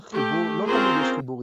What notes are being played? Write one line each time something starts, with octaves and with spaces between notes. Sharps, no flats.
A3 G4
C4 C#4 F4 G#4 A#4 C5